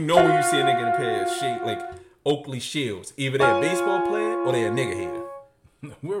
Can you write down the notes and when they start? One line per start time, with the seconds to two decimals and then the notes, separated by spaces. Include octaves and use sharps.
0.17 F4 F#4
3.40 F4 C#5 G#5 F6